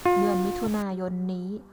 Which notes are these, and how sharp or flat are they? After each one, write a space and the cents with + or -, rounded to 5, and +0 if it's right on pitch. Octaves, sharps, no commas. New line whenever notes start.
F4 +30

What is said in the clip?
เดือนมิถุนายนนี้